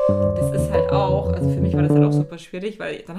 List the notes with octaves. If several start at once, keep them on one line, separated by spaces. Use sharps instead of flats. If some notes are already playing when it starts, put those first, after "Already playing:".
Already playing: C5 D5
G2
D#2
C#3
D#2
E2 B4 C#5
C#3
E2
F2
C#3
F2
D3
D3